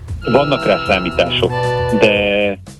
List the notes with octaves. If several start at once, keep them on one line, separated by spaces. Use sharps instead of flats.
C3 E3 E6 F6
B2
B4 D5 A5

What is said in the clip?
vannak rá számítások de,